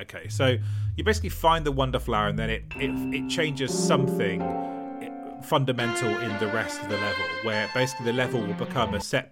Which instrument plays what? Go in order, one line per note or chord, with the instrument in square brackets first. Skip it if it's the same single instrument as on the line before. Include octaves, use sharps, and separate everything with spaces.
[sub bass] G#2
E2
D#1
A#1
D#3
G#1
[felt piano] C2 E7
F3 G3 G#3 C#4 F#4
B3 C#4 A4 C5 F5 G5
[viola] F4
D4
C5
A5
[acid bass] G4
[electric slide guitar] F2 A3 C4
[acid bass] F3 [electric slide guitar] C5
[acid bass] F#3
[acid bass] E2 [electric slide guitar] B4 A5